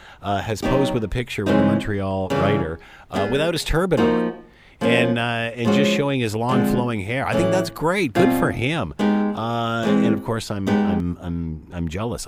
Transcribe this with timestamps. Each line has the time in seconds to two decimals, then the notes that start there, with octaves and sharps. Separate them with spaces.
0.62 F#3 B3 D#4 G4
1.46 C#3 E3 G#3 C4 D#4
2.30 C#3 E3 G3
3.14 G3 B3 E4 G#4
3.97 F3 A#3 D#4 F#4
4.81 F3 A#3 C#4
5.65 F3 G#3 C#4 F#4
6.49 D3 F3 G#3 C4
7.32 A2 E3 A3 C#4
8.15 B2 G3 C4 F4
8.99 G#3 B3 D#4 G4
9.83 E3 G#3 C4
10.67 G#3 B3 D#4 G4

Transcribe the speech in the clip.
uh, has posed with a picture with a Montreal writer uh, without his turban on and uh, and just showing his long flowing hair. I think that's great. Good for him. Uh, and of course, I'm I'm I'm I'm jealous.